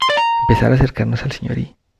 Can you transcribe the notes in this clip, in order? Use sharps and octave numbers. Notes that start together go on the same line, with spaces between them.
C6
D5
A#5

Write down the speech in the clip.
empezar a acercarnos al Señor y,